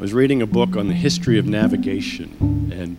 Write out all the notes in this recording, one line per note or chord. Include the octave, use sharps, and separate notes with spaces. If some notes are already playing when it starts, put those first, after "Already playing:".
F#3
F3
C3 F3
G3 B3 C4
D2 G#2 C#4 D4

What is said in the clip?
was reading a book on the history of navigation, and